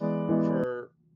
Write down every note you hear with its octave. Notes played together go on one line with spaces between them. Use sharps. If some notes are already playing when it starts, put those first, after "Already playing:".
Already playing: E3 G#3 B3 D5
E3 G#3 B3